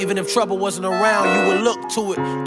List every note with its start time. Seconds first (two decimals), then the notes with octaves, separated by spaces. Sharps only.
0.91 E5 A5
1.22 D4 F#4 A#4 B4 E5 F5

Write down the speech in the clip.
Even if trouble wasn't around, you would look to it.